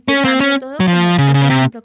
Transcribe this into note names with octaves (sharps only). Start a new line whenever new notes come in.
C#4
C4
C#4
F#3
F3
C#3
C#3
C3